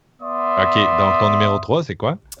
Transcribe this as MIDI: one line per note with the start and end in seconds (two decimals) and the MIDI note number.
0.22 1.64 59
0.22 1.64 74
0.22 1.64 76
0.22 1.64 84
0.22 1.64 87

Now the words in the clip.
Ok, donc ton numéro 3, c'est quoi?